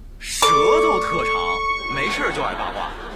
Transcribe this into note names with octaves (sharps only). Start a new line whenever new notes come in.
A3 D5 C#6 D6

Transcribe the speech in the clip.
舌头特长，没事就爱八卦。